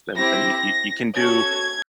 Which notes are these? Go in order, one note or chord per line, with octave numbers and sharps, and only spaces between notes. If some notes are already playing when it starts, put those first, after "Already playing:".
C4 E4 G4 A#6
C#4 F#4 A4 G#6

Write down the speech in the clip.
Then then you, you, you can do